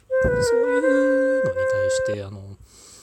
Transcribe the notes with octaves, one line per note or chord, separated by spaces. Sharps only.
C5
B4
A#4
B4
C5
C5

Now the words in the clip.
そういうのに対して、あの、